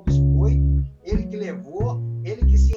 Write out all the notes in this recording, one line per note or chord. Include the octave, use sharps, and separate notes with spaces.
C#2
F#3 A3
A#2
C2